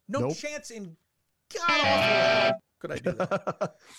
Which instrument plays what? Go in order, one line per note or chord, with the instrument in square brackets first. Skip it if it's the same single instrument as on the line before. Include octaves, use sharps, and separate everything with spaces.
[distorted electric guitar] D4
[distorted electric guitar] G2 [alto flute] E5
[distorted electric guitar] B2 G3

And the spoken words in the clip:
no Nope. chance in god awful hell could I do that.